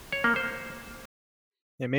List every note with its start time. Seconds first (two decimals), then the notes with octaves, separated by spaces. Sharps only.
0.12 C#5
0.24 A#3
0.36 C5